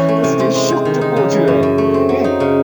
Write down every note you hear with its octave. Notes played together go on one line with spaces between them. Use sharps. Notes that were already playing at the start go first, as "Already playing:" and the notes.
Already playing: E3 C#4
A3
C3
C4
G#3
C4
D#3
D#4
C#3
E3
F#2
F#2
A3
C4
F#3
D#4
C#3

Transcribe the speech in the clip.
那時間咻就過去了。因為